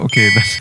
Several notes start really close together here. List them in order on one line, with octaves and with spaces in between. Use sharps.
G7 C#7 B6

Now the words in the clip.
Okay, dann